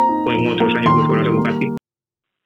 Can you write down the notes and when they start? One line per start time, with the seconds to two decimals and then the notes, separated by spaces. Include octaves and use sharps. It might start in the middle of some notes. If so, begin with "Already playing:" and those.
Already playing: A#3 C4 F4 A#5
0.09 D#4
0.34 F3
0.60 A#3
0.85 D#3 C6
1.11 G3
1.37 A#3